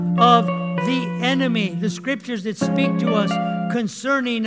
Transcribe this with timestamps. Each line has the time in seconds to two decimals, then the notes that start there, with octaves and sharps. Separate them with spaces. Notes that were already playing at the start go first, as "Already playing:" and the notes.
Already playing: F3 D4 F4
0.18 C#5
0.48 C#5
0.78 B4
2.61 F3 G#3 C#4 F4 C#5
2.84 C#5
3.07 D5
3.31 F5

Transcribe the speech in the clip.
of the enemy. The scriptures that speak to us concerning